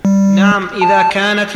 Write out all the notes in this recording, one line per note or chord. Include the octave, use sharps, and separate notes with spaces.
G3
A5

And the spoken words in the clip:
نعم إذا كانت